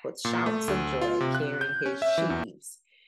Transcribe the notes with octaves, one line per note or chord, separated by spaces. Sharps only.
A#2
A3
D2
F4
C3
F#6
G6
C#4
E5
E3
E2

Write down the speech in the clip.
with shouts of joy, carrying his sheaves.